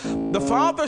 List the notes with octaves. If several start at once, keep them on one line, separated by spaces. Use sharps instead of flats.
A1
C#3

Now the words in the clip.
The Father